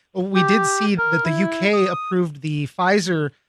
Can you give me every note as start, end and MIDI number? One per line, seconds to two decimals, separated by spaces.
0.35 0.86 67
0.98 1.24 70
1.24 1.64 64
1.73 2.11 87